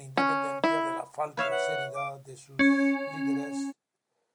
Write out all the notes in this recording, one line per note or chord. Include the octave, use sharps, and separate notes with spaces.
C#4
E4
B4 C#5 E5 F5
F#5
D6
C#4